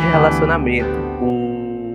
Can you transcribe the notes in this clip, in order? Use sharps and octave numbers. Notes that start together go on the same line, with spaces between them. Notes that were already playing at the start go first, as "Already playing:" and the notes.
Already playing: D2 E3
D3 B3 D4 G4
D2
D3 B3 D4 G4